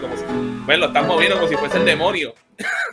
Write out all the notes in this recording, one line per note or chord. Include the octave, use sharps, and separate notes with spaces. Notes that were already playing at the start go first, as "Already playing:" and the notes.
Already playing: F#2 C#3 E3 B3
G#4
B2 G#3 D4 G#4
D3 G#3 D4 C#5 E5
B4 D5
B4 D5
A4 C#5
F#2 C#3 F#3 B4 D5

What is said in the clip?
como, bueno, lo estás moviendo como si fuese el demonio.